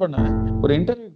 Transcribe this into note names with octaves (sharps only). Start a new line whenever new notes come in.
F1 A2